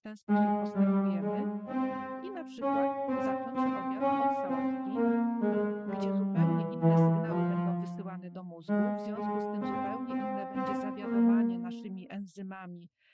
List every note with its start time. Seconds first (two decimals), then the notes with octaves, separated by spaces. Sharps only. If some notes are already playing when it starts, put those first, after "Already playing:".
0.29 G#3
0.75 G3
1.21 G#3
1.68 C4
2.62 C#4
3.08 C4
3.55 C4
4.01 C#4
4.49 C4
4.95 A#3
5.41 G#3
5.88 G3
6.35 E3
6.81 E3
7.28 F3
8.69 G#3
9.16 G#3
9.62 C4
10.09 C4
10.55 C4
11.03 A#3